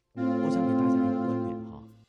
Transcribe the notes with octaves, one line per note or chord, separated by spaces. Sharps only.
A2 C4 F4